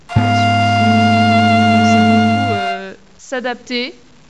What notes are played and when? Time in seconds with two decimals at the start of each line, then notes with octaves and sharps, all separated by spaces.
0.16 G#2 B3 F5
0.81 A3